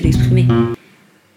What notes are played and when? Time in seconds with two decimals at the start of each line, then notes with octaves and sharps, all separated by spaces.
0.04 C3
0.14 B2
0.49 A#2